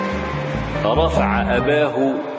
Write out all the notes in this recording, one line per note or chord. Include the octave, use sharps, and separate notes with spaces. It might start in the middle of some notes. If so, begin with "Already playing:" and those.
Already playing: G3 C5
D2
D3
A1
D#3 D5
D2
G3
A#1
C3 D#5